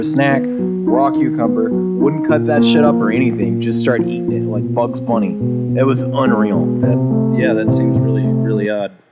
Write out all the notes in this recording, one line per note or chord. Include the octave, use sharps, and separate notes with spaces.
D#3
B3
F#3
D#4
D#3
B3
F#3
D#4
A#2
A#3
F3
A#2
A#2
A#3
F3
A#2
B2
C4
G#3
B2
B2
C4
G#3
B2
C3
A3
E3
C3
C3
A3